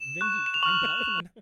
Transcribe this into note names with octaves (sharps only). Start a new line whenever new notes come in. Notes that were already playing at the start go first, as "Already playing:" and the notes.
Already playing: E7
C#6 F#6
E7
F7
C#6 F6 F#7